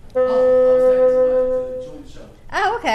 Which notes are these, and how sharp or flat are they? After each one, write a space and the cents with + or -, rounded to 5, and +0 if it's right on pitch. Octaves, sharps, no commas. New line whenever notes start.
C4 -45